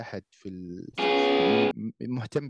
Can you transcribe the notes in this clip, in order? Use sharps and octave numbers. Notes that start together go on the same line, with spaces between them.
B3 C#4 F4 G#4